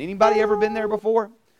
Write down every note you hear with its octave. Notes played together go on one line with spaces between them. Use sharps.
G#4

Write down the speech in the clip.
Anybody ever been there before?